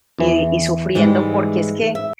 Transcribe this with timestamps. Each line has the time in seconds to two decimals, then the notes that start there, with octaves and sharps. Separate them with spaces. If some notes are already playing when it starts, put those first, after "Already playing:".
0.19 E2 E3
0.95 G#2 E3 G3 G#3
1.95 E5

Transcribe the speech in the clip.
y, sufriendo porque es que,